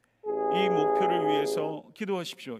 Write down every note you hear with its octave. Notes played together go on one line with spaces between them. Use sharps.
A1 G#4